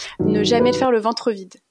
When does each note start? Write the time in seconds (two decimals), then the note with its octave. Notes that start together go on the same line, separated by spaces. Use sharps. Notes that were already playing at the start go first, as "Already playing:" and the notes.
0.19 G2 D#3 F#3
0.59 B4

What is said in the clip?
ne jamais le faire le ventre vide.